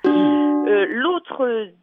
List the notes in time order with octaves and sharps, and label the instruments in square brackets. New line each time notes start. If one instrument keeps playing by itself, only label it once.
[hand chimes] D4 F#4